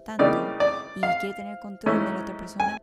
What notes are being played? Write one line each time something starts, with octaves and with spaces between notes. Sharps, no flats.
C#3 E3 G3 A#3 D#4 D5
D5
F5
G#2 E3 A3 C#4
G#5